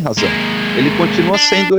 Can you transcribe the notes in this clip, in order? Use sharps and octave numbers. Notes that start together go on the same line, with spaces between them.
G#3 A#3
D4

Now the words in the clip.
razão. Ele continua sendo